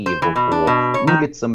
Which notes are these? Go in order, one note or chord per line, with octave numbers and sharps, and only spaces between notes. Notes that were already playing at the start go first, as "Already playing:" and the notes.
C5
E3
B2
D4
B2
C#5
D#3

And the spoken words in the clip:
его по улицам